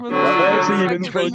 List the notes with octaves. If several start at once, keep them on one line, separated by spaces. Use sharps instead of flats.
D3 F#3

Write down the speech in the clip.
moi non Bah, plus. ouais, j'écoute ça y est, il va nous faire une.